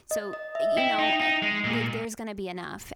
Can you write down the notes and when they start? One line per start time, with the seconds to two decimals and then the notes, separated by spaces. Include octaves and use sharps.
0.11 D#5
0.33 D#5
0.55 E5
0.77 E4 G5
0.99 D#4
1.20 D#4
1.43 G#3
1.64 A#2